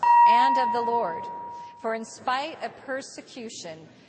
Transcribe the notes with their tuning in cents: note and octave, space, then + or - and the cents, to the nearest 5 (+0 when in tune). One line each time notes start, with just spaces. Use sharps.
A#5 +35